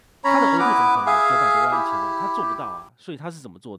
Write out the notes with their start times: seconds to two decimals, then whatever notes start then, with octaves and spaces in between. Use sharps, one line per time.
0.24 C#4 C#5 A#5 B5
0.59 B3 E4 B4 D6
1.06 G#4 E5 F5 G#5
1.71 E4 G4